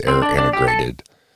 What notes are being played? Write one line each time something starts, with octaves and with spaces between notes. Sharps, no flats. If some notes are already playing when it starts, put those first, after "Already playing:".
C4
D4
D4
G4
A4